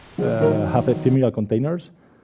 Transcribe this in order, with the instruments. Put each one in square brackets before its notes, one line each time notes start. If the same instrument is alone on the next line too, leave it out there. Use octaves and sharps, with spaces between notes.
[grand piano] D3 F3 [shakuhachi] G#4
[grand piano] D#3 F#3 [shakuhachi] A#4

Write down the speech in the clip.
uh, have ephemeral containers,